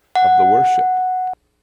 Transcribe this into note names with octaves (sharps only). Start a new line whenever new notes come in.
F#5